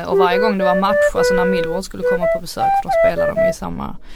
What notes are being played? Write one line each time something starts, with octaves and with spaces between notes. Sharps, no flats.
G4
B4
D5
D5
B4
B4
E5
G5
G5
E5
D5
E5